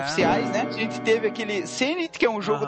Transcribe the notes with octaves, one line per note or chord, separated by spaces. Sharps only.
B2 D3 G3 A#3 D4 A4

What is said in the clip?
oficiais, né? A gente teve aquele Zenith, que é um jogo Aham.